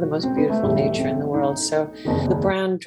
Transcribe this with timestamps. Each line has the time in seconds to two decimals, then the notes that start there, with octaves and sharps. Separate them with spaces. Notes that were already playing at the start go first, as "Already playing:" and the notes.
Already playing: E1 F#4
0.23 C4
0.37 B3
0.50 A3
0.63 B1 A2 E3 G3
0.81 A3
0.99 C4
1.34 D#4
2.05 F#1 E2 D#3